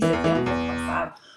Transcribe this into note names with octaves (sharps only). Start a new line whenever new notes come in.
E3
E2
E3
B2
E2